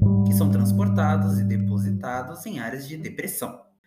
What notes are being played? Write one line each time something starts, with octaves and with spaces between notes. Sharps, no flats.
G#2 G3